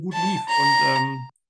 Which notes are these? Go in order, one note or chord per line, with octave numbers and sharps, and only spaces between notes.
A5
A#5